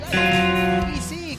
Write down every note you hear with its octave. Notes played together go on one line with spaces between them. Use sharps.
F#3 F4